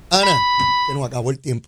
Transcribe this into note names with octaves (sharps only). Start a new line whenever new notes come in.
B5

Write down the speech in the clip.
Ana, se nos acabó el tiempo.